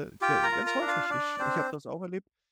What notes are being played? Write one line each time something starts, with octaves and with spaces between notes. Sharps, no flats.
F4 G4 G5
A#4 A#5
F4
A#4 A#5
D4
F4 F5
D4 D5
C4 D4 C5